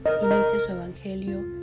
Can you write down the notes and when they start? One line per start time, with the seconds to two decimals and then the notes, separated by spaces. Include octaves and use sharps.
0.06 A#4 D#5
0.22 A#4
0.31 D#5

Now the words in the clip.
inicia su Evangelio